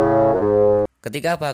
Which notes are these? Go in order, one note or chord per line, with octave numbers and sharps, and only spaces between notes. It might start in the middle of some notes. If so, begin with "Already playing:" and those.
Already playing: A2 C#3
F#2
G#2